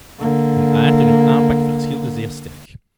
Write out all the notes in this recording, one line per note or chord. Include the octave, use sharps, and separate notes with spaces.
D3 A#3